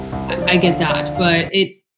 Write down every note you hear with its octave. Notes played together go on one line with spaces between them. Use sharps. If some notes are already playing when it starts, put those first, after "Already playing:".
Already playing: C2 C3
C2
C5
F3 D5
D#5
D3 F5
D3 D5
G2 F5